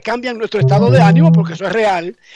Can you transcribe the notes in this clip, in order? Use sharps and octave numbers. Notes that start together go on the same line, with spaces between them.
C3
C#3
G3
B2
E3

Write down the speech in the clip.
cambian nuestro estado de ánimo, porque eso es real,